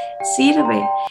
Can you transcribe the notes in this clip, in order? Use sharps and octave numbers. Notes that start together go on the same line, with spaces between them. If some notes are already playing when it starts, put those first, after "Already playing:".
Already playing: D5 F5
G4 G5
D5 G5
C6
A#5
D5
G5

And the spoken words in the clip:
sirve.